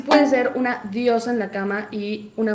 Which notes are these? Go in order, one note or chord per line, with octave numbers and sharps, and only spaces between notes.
C#4 D4 G4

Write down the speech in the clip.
puede ser una diosa en la cama y una